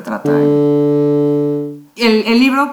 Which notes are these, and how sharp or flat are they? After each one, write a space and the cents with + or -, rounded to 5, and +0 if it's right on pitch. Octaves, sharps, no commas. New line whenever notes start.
D3 -10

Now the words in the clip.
trata el, el, libro